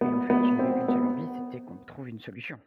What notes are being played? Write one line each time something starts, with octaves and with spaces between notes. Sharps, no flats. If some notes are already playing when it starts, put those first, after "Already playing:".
B3
B3
C4
B3